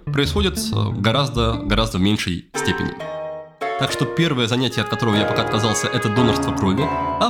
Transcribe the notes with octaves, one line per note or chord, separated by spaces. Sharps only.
D3
D#2
D2
A3
G#2
A#2
D3
C2
D4
F#1
D3 B3 C4 G4 A4 A#5
E2 D#3 D#5
F#4 A4 C#5 F5
F4 A#4 D5 D#5
G#4
A#1 D#2 A#2 D#3 B3 D#5
C#5
E1 C#3 A3 C#4 D#5
D2 B3 E4 C5